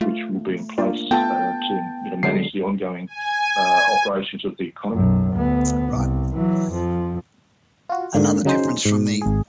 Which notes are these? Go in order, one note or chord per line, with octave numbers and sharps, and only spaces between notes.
A3 F4
A#3 D4 F4
A3 B3 F4 A4 G5 A5
D3 F#3 G#3 C7
G#5
B1 F#2
D2 B3
C2
E3 F#3
F2 F3
F4 F#4
G#2 D3 A#3
C#3 F#3 D#4 G#4 C5
G#2
G#1 G#4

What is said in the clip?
which will be in place uh, to you know, manage the ongoing uh, operations of the economy. Right. Another difference from the